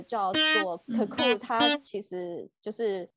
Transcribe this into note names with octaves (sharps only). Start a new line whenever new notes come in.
D#4
B3
D4